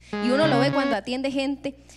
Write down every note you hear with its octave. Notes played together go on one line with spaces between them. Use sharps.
G#3
C#3 E4
C#4
C#4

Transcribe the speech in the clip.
Y uno lo ve cuando atiende gente,